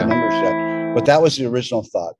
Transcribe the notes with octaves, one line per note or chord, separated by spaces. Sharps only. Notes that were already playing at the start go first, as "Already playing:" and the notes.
Already playing: E3 A3 C4
E4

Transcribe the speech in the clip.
the numbers yet, but that was the original thought.